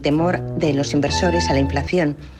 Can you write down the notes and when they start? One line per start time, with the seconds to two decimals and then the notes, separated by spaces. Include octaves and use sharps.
0.19 B2
0.63 A#2
1.07 E2 A5
1.52 E2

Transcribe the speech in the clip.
temor de los inversores a la inflación